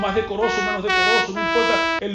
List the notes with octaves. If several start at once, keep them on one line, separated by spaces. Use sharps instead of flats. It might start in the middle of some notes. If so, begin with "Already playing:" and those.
Already playing: G4
F#4
F#4
E4